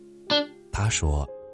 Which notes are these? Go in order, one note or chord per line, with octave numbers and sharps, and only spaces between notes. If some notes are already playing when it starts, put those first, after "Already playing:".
D4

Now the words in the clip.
她说